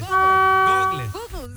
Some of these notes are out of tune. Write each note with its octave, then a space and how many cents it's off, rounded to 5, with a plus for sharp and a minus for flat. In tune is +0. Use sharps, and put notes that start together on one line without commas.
F#4 +45